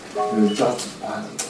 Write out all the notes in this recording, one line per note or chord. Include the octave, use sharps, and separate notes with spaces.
G#4 D#5 F#5 C#6
F#7